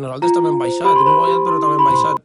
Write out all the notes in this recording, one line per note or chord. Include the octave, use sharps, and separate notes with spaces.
F4 A#5
F4
C5
G4 B5
C6
C5 B5
G4
E4 C6
C6
E4
B5
C5
C6